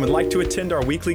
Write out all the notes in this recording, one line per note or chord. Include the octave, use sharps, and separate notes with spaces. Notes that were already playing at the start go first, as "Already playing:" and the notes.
D4 F4 F#4 A#4